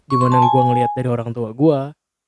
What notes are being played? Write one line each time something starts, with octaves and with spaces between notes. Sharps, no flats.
C#6
C6
A5
G#5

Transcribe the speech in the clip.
di mana gue ngelihat dari orang tua gue